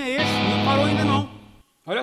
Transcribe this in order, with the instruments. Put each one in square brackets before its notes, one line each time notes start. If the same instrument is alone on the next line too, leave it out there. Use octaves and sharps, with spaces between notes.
[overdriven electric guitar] G#2 B3